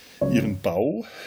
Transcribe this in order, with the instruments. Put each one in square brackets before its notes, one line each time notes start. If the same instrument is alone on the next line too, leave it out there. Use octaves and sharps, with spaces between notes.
[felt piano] C#2 C#3 F#3 C#5